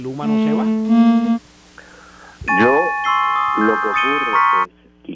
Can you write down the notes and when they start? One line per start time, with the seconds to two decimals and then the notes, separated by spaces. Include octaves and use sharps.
0.23 A3
0.87 A#3
2.48 G#5 C#6 A6 D#7
3.04 C6 C#6 E6 C7 G7
3.36 D#6
3.61 G6
3.94 D#6 A6 C#7 D#7 G7
4.33 A#5 C6 C#6 F6 B6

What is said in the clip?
Luma no se va. Yo, lo que ocurre es,